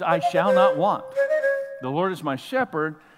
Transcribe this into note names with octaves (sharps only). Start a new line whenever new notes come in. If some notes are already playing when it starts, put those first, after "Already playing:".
C#5
F5
C#5
C5
C#5
D#5
C#5